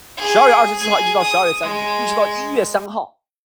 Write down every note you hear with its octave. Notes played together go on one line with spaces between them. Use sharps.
G#4
G#4 G#5
D#6
G#3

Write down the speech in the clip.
十二月二十四号一直到十二月三十，一直到一月三号，